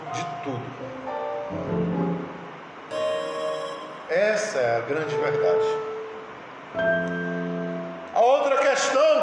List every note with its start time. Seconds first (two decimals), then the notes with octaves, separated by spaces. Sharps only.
0.06 F5 F#5 C6 D#6
0.81 C4
1.06 A#4 D5 G5 A5
1.50 F#1 D#3 C#5
1.66 C2 D3 F3 A3 A4
1.92 E3 F3 G3 B3 C#4 G#4
2.91 D#3 C#5 D#5 C6 C#6
4.99 A4
6.75 F2 E5 G6